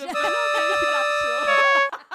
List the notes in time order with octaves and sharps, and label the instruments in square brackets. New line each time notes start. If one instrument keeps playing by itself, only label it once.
[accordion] D5 D#6 E6
[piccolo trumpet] C#5